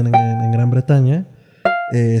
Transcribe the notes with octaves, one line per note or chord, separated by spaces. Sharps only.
G5
F5